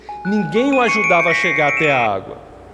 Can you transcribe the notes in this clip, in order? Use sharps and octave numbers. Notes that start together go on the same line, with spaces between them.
G#5
F#6
G#5
C#6
C#6 D#7
C7
C#6 C#7
G#5 D7
G6 C#7
A#6
G6 B6
C7
G6 C#7
E6 D7
E7
E6 D#7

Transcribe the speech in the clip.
Ninguém o ajudava a chegar até a água,